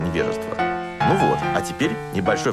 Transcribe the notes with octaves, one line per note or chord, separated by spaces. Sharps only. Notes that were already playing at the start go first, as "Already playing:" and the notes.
Already playing: F#2
A3
F3 F#5
D2 G#5
G5
G#5
F3 G5
D3
D#3 F#5